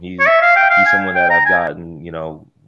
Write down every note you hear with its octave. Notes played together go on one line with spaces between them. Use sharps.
C#5
E5
F5
G5
F5
G#5
G5
A#5
G#5